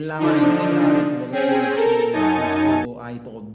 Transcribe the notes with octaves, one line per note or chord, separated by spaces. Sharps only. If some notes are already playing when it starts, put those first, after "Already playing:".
D3 F3 D4 D#4
C4 C#4 G#4 G5
A4 A#4
F#2 D#4 G#5 A5 C#7 D#7